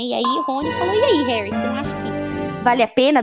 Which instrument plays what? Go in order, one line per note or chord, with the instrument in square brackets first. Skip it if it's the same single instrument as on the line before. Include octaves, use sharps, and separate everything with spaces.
[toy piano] C6
[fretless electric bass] F#2 A2 [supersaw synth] B4 A#5 B5
[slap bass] A3 [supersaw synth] D5 F5 G#5
[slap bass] G1 [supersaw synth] D4 G4
[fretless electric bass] F2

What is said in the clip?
E aí Rony falou: "E aí, Harry, você não acha que vale a pena?